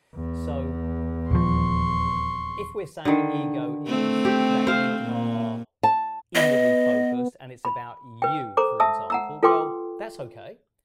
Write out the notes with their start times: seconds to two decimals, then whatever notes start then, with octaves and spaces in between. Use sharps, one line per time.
0.15 E2
1.31 D#1 F3 C6 C#6
3.05 D3 D#3
3.87 A3 C4
4.25 G4
4.67 C5 F5
5.03 A#2
5.83 A5
6.35 B3 D#5
7.65 B5
8.22 B4 G5
8.57 A4 C5 A#5 D6
8.80 E5 A5 D#6 E6
9.10 F#5 A#5 E6
9.43 F4 A4 B4 G5 C6 D6